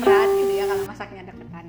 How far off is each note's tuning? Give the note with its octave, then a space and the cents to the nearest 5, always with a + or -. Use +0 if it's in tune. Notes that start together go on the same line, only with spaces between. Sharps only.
G4 +5